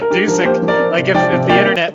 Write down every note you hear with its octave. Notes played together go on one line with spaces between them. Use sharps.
A#4
D4 G4
F3 A#4
A#3 G4 C5
F3
A#4 D5
C4
C3
F3 D5 G5
C3
A#3 D5 G5